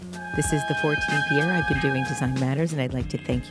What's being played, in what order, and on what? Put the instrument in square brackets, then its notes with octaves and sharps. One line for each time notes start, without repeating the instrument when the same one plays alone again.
[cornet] G#5 [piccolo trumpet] G6